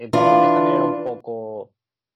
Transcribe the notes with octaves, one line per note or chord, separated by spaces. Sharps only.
E3 D4 F4